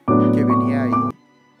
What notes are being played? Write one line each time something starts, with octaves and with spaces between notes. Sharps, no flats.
A2 F#3 B3 D4 D6
C#6
D6